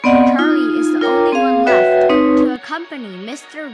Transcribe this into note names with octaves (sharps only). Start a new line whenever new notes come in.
B3 C4 D5 D#5 F#5
D#4 F4
F4 A#4 C#5 G5 A#5 D6
C4 G#4 F5
F#4 B4 C#5 E5 F#5 G5
C4 D#4 B4 C#5